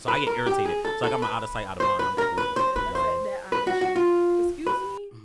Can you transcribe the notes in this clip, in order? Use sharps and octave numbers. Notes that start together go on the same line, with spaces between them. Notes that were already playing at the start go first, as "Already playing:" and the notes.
B4
A#4
G4
G#4
A4
A4
B4
C5
B4
A#4
B4
C5
B4
C5
B4
F#4
F#4
F4
B4